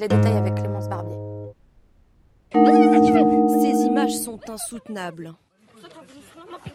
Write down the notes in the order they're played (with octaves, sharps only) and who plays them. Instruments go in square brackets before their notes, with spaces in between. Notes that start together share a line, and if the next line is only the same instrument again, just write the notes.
[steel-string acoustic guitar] G#2
[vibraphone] A3 D4 D#4 A#4 F#5